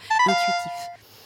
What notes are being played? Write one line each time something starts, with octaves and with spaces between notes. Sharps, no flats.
A5
B5
F5